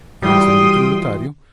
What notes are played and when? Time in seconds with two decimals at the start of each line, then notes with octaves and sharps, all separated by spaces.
0.22 E3 F#3 G3 F4 G5 C6 D#6